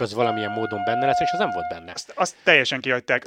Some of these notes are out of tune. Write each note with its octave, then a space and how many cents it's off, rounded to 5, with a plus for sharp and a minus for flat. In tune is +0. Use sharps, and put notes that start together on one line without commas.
F5 +35